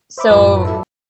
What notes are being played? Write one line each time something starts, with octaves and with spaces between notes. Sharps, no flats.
C5 E5 B5 D6
F#2 A2 F4 B4 A5 B5
F#3 E4 A4 D5 E5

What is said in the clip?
So